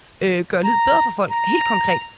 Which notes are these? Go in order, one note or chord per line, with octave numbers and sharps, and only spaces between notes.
A#5
A#5